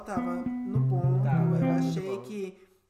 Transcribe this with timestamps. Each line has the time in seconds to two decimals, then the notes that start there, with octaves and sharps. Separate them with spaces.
0.17 B3
0.46 B3
0.75 C3
1.03 C3
1.32 E3
1.62 C4